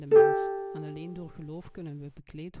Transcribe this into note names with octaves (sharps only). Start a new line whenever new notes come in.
G4 A4